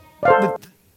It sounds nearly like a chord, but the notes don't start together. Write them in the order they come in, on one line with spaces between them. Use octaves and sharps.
D5 F5 C5 A4